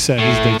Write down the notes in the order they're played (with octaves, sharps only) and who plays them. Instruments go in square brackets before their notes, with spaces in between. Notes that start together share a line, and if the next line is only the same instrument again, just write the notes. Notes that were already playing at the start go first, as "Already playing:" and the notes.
[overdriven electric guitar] A2 [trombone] A3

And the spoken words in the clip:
ça risque d'être